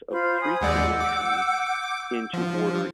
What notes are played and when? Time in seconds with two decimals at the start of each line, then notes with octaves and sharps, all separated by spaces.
0.11 F4 C5 B5
0.40 G#5 B5 D#6
0.61 D#2 G#3 D5 F#5 E6 G6
1.00 D6
2.33 F3